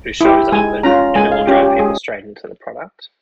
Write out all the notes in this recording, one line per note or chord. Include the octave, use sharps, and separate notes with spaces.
E4 G4
G#3 G#5
C#4 F4 A#5
G#3 G#5
F5
C#4 F4 G4
G4
G#3 G#4